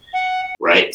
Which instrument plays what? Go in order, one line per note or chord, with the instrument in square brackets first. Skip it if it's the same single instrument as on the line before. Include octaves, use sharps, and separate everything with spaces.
[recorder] F#5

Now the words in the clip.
right?